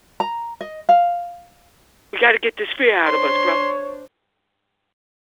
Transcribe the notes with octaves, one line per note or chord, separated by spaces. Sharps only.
A#5
D#5
F5
D4 C5 C#5 C6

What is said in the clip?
We got to get this fear out of us, brother.